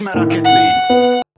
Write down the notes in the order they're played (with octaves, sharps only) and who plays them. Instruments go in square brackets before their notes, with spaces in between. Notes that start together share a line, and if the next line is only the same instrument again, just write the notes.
[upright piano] A2 D#3
[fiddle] F#5
[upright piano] B3